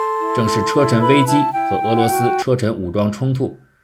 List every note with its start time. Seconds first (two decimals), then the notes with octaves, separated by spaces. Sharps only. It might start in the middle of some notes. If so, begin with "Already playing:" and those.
Already playing: A4 C6
0.20 E4
0.46 A4
0.74 E4
1.00 B4 B5
1.27 E4 A5
1.54 E4 G5
1.81 E4
1.97 F#5
2.07 F#4 G5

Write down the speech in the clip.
正是车臣危机和俄罗斯车臣武装冲突，